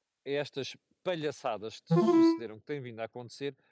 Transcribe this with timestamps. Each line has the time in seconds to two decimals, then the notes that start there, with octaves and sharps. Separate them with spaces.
1.91 E3
1.96 F4
2.01 A3
2.07 F4
2.12 E4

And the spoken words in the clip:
a estas palhaçadas que sucederam, que têm vindo a acontecer